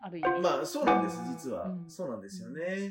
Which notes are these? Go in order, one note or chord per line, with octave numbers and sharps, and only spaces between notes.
F4 C5 F#5
E4 B4 C5 F#5 G#5 D6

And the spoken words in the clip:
ある意味。まあ、そうなんです、うん実はう。んそうなんですよね。